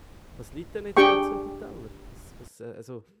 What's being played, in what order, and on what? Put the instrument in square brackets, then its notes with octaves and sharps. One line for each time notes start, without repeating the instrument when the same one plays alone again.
[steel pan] D4 G4 G#4 G5 C#6